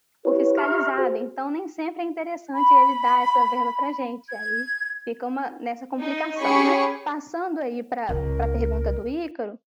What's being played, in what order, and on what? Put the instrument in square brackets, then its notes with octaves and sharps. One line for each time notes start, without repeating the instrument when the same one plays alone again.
[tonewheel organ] E4 G4 B4 C#5
G4 E5 A#5 C6 C#6 F6
F#4 G#4 C5
[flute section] B5
G#6
[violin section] D#4
C#4 G4 G#4 C#5 B5 C#6
[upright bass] C#2 [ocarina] A#4